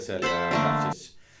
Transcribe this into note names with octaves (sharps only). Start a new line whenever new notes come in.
A4 C5 F#5 B5
D3 A3 A#3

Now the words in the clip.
sälja Ratchis